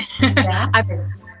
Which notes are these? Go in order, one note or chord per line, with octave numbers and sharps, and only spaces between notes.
G2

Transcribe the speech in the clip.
yeah. I've